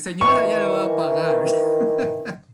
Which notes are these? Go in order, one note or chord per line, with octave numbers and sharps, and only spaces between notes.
D#3 E3 C#6